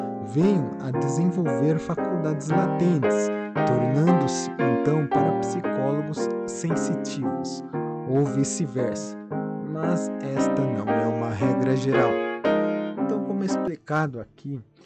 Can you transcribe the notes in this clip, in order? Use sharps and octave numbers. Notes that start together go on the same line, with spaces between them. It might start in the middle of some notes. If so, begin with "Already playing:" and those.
Already playing: A#2 G#3 C4 G4
F3 G#3 C#4
D#3 A#3 C#4 F4
A#3 C#4 G4 C#5
G3 C4 D#4 G#4
D#3 G3 C4
G#3 D#4 G#4 C5
D#3 G#3 D#4 G4
F3 C4 G4 C5
A#3 C#4 F4
A#2 G3 C#4 G4
G#3 D#4 G#4
G3 A#3 F4 A#4
C#3 G#3 C4 D#4 G4
C#3 F3 C4 G4
D#3 A#3 F4
G#3 C4 G4
G#3 D#4 G#4 C5
D#3 G#3 C4
G#3 C4 D#4 G#4
C#3 G3 C4 D#4
A#3 D#4 G4
C3 G3 C#4
A#3 F4 G#4 C#5
F3 G#3 D#4 A#4
C#3 G3 C4
G3 C4 D#4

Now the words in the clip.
venham a desenvolver faculdades latentes, tornando-se então parapsicólogos sensitivos ou vice-versa, mas esta não é uma regra geral. Então, como explicado aqui,